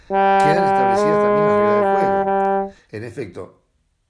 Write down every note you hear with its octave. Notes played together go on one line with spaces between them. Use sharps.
G3
G3
G#3
G3
G3